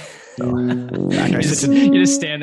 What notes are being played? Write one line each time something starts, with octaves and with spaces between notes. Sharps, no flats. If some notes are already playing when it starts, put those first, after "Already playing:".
B2
F#1
C#4